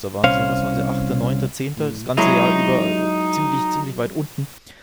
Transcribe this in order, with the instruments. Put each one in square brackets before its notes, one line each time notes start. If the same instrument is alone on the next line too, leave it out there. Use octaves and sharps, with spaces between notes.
[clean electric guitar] C2 C#4 C5 F5
[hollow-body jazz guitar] F#3 G#3 E4 [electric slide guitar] D#4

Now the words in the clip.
Da waren sie, was waren sie, 8., 9., 10., mhm. das ganze Jahr über äh, ziemlich, ziemlich weit unten.